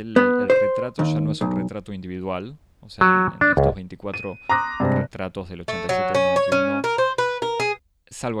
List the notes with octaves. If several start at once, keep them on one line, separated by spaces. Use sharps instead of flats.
B3
C5
D#2
B1
F#3
D4
C#2
D#7
A#5 C6 D6 D#6 F#6 A#6
G2 C3 G#3 C4
A3
F#3
C#4
C#5
C#4
A#4
C5
B4
A#4
G#4